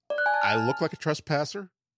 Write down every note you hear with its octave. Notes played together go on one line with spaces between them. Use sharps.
D5
F#6
G#5
A5
F6